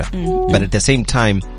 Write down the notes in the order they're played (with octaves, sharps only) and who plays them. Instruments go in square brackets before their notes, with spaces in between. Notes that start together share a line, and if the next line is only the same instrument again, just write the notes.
[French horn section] F#4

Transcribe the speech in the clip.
Mm-hmm. But at the same time,